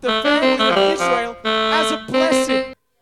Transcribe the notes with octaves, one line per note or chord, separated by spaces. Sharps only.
A3
D4
C4
A3
F3
G3
F3
A3
C4
C4
C4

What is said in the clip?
the family of Israel as a blessing.